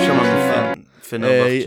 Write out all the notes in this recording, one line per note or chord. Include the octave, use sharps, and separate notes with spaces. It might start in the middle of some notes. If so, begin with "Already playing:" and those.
Already playing: F#3 C#4 F4 C#5
B4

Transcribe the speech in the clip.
שם. אה,